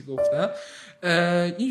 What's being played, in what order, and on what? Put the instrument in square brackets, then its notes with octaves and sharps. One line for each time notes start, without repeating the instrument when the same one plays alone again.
[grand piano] D5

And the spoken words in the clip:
که گفتم. این